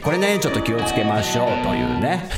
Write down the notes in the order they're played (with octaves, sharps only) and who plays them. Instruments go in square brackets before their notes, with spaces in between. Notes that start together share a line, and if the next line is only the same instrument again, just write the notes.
[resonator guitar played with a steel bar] G3 A#4 [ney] D#5 [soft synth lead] D#6
[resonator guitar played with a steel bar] G#2 C#4 D5 [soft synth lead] E4
[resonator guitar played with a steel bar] B2 G#5 [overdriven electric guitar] F#4
[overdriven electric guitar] F#3 [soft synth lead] A5
[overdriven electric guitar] B2 [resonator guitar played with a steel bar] A#4